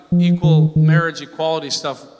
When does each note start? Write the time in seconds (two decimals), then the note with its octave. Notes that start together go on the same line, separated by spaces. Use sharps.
0.12 F3
0.43 D#3
0.76 D#3